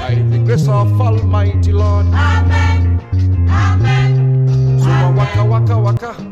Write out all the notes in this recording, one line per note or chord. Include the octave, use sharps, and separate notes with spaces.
A#2
D#3
C#3
C3
A#2
G#2
F#2
F#2
F2
F#2
F2
G#2
F#2
A#2
C3
G#2
A#2
G#2
A#2